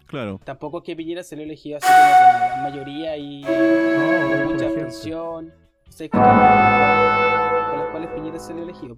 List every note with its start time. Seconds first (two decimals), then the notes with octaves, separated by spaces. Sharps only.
1.84 F#5
3.44 E4 C#5
6.14 A1 G#2 B3 C4 F#4 A4 B4